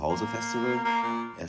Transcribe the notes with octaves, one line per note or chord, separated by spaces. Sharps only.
A#3
A#3
A#2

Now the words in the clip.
Hause Festival. Er